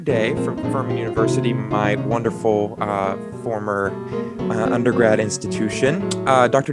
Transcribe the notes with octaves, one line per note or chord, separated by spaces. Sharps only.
A#2 F3 G#3 A#3 C4
A#3 C4
D#4
A#2 F3 G#3 C4 D4
F4 G4
F4
C3 D#3 G#3 E4 F#4
C3 D#3 G#3 D#4 F4
C#4 D#4
C#4 D#4
B3 C#4
A#2 F3 G#3 A3 B3
A3 B3
A#2 F3 G#3 B3
A#3
A3
G#3 A#3
B2 G3
B2 G3 A3
G#3 A#3
C#3 F#3 A3 B3
A#3 C4
C#3 F#3 A#3 C4
A2 F#3
G#3
A3
A3
G#3
A2 F#3 G#3
A3